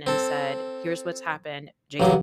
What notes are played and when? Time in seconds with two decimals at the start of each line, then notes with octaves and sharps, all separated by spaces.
0.07 C4 A4
2.00 A1 C#3 F#3 D6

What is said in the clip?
and said, "Here's what's happened." Jason